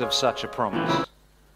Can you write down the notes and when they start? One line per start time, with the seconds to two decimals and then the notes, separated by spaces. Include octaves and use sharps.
0.01 G#3 C#5 F5
0.73 A#2 E3 C4 E4 B4
0.89 C#3 E4 F4 D5 C6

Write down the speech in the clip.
of such a promise